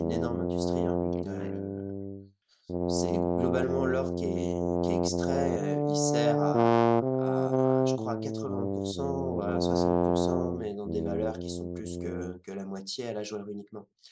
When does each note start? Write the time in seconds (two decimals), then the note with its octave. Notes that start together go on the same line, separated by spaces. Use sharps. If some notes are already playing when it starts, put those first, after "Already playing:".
Already playing: E2
0.30 F2
1.26 G2
2.70 F2
3.66 F2
5.10 F2
5.58 D3
6.54 A#2
7.02 C3
7.50 C3
7.98 A2
8.46 G2
8.94 F2
9.43 F2
10.86 E2
11.34 F2
11.82 F2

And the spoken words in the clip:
une énorme industrie, hein. Ouais. Euh, c'est globalement l'or qui est, qui est extrait, euh, il sert à, à, je crois, à 80% ou à 60%, mais dans des valeurs qui sont plus que, que la moitié à la joaillerie uniquement.